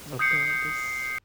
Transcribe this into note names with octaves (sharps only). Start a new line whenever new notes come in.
D#6 G6 C7 C#7